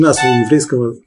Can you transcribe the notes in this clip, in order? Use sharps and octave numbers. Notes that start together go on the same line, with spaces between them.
F#5 A5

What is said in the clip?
нас, у еврейского